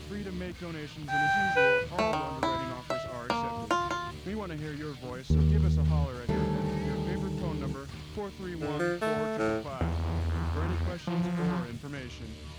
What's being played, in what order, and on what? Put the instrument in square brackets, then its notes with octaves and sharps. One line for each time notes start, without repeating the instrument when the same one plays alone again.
[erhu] G5
[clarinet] B4
[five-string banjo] A3
D#3
E4
E5
A#3
F4
F4
[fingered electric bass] D#2
[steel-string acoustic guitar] D2 D#3 G3 A3 C#4 A4
[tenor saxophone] D3
F3
A3
A2
[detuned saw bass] E2
F3